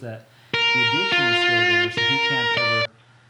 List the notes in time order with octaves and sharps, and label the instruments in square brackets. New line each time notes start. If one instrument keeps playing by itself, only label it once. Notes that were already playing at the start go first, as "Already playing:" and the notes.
[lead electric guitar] A#4
F4
A#4
D5